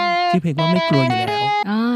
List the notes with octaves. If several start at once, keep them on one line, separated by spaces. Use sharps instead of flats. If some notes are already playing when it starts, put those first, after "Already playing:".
Already playing: F4
E4
E4
E4
F#4
G#4